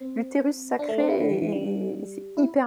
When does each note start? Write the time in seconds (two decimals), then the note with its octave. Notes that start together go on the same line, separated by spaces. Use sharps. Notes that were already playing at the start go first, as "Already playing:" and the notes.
Already playing: C4
0.79 D4
0.89 A3
1.00 C4
1.10 E4
1.20 D3
1.31 E3
1.42 E3
1.52 G3
2.37 E4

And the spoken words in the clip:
L'utérus sacré, et, c'est hyper